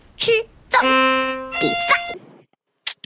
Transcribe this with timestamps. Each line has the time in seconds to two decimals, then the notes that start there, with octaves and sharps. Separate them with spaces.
0.81 C4
1.52 F5